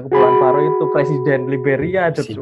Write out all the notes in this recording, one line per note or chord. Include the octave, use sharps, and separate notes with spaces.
F#4 G#4 B5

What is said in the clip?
kepulauan Faroe itu presiden Liberia George.